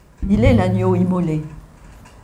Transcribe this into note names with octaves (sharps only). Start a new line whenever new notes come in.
G3
A2
G2
A2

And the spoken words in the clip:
Il est l'agneau immolé.